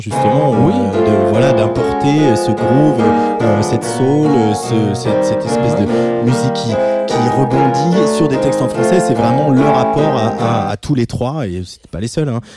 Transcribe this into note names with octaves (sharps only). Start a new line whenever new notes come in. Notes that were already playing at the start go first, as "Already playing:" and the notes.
C#3 E3 G#3 C4
G3 A#3 C#4
F3 A3 C4 F4
A#2 F3 G#3 C4 E4
G#3 C#4 F#4 A4
F3 G#3 B3
A2 F3 G#3 B3
G3 A#3 D#4 G#4
D3 F3 G#3 B3 D4
A#2 F#3 B3
D3 F#3 A#3 C#4 F#4
B2 F#3 A#3
D#3 G3 C4 D#4
C#3 F#3 A#3 D4
C3 F3 A#3 D4
D#3 G3 A#3
G#3 C4 E4
G#3 B3 D#4 G4 A#4
E3 G#3 C#4 F4 A#4
F#3 A3 D4
D#3 G#3 C4 D#4
F3 A3 C4 F4
C3 E3 G3 A#3 D#4
E3 A3 C#4 E4 G4
G#3 C4 D#4 G4 A#4
D#3 G3 B3 D4 G4